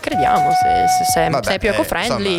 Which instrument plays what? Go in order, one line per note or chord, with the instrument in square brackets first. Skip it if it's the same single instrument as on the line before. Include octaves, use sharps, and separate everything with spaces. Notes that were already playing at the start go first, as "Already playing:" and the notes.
[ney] F#5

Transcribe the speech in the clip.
crediamo se, se sei, Vabbè, sei più eh, eco-friendly.